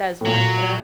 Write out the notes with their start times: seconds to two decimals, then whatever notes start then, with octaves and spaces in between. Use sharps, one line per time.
0.21 A2
0.25 A#2 F#3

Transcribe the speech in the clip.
ez van. Ö,